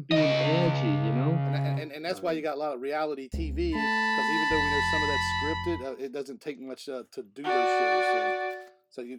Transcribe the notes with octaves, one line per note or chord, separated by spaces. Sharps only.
C#3 D#5
C#2
A3 A5 B5
F1
F#4 D5